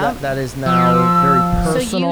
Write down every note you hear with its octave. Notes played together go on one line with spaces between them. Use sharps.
F3 E6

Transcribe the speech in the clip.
That, that is now very so personal.